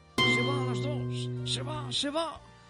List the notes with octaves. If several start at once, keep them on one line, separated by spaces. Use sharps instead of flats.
B2 C6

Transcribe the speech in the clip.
se va a las dos, se va, se va.